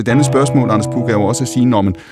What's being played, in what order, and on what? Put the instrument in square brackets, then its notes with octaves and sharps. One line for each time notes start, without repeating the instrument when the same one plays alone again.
[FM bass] C3 [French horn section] B3 E4 [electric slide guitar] D5 G#5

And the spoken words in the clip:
Et andet spørgsmål, Anders Puk, er jo også at sige, når man,